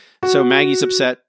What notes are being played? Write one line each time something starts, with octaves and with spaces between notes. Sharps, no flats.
F#4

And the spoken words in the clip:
so Maggie's upset.